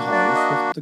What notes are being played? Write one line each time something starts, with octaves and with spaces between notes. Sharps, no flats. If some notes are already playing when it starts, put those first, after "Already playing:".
Already playing: A#3 D4 F#4
D5
D#5